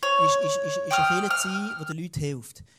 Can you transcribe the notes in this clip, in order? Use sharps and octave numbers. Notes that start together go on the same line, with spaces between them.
C#5
G5 D#6 F6
F6